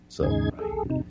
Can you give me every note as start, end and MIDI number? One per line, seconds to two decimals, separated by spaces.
0.23 0.49 39
0.23 0.49 44
0.23 0.49 49
0.23 0.49 63
0.23 0.49 68
0.23 0.49 92
0.59 0.83 68
0.59 0.83 69
0.90 1.02 48
0.90 1.02 63